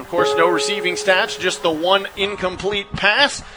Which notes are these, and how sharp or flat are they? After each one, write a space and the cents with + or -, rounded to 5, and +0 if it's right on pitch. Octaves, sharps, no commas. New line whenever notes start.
G#4 +20 C#5 +0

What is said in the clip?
Of course, no receiving stats, just the one incomplete pass.